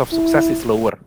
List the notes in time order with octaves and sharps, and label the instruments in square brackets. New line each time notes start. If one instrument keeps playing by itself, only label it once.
[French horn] E4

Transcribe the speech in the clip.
of success is lower